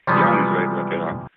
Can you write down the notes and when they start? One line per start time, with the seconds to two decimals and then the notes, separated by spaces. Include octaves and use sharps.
0.07 C3 E3 F3 G3 G#3 B3